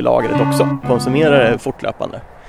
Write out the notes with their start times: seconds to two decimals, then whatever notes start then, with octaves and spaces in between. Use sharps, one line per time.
0.19 D4
0.35 C#3
0.83 C#2 B3